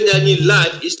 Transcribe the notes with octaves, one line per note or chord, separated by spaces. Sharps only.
D3
D3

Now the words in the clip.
nyanyi live is